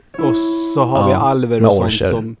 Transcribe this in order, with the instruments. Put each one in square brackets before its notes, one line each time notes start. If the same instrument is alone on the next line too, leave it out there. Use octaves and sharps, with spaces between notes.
[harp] E4 C#5